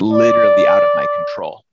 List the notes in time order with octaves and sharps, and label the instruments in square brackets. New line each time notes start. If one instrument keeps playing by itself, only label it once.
[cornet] D5